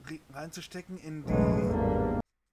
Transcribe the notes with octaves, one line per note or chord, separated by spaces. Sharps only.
F1 B1 A2 E3 F#3 G#3
G#1 E2 D3 G3 A#3